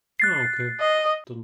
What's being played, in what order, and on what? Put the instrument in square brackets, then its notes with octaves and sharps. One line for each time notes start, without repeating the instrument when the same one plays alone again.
[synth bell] F#6 A6 C7
[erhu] D#5